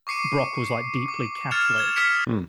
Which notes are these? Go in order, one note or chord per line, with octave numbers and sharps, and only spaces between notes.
C#6 D6 C7 C#7 D#7
D6
F6 G#6 A6 C#7 E7 F7
G#6 E7 G7
D#6 F6 G#6 B6 C#7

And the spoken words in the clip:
brock was like deeply catholic Hmm.